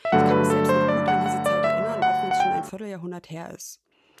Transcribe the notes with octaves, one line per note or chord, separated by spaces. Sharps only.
E5
G2 D3 F#3 A3 F#5
B4
A4
C5
D5
F#5
F#5
D5
E5
F#5
F#5
G5